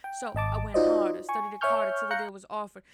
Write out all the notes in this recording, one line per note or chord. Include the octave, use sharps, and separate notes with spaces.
G5
G#1 D#5 A5 D6
D#4 F4 F#4 C5 D5 D#5
G#5 C#6
C#5 E5 G#5 C#6 F6 G6
F5 A#5 F#6 G6 A#6 C#7